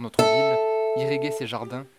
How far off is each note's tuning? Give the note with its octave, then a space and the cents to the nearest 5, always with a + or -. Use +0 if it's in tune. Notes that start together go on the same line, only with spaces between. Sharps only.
A4 +0 E5 +0